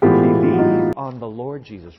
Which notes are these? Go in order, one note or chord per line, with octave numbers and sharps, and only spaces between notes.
A2 E3 G#3 B3 F4 G4
F4
F#4
D#4 F4